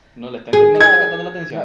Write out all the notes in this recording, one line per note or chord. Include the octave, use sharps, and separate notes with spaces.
G#4
G#6